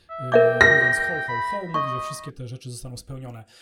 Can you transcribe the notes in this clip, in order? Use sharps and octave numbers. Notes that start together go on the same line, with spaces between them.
E5
A#4 E5 G5 D6
A#6
B5
D#5 C#6